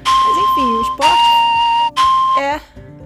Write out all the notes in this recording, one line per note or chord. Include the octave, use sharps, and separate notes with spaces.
C6
A#5
C6